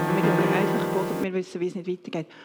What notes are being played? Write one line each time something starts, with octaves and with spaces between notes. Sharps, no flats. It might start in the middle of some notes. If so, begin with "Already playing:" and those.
Already playing: D#3 F3
E3
D#3 F3
G3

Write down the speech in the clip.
Und wir schauen einfach am Boden und wir wissen, wie es nicht weitergeht.